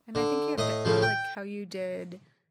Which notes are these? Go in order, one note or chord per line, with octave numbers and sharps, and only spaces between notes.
D3
A2 D#5 D#6
A2 C#3 F3
G5